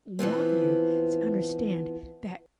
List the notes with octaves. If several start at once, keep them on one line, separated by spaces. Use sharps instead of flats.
E3 F3 B3 C4